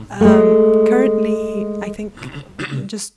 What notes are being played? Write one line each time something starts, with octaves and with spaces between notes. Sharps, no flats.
G#3 A3